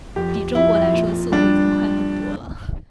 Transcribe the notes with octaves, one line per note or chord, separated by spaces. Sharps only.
F2 G4
F2
F2 E4
F2
A#2
A#2
G3 D4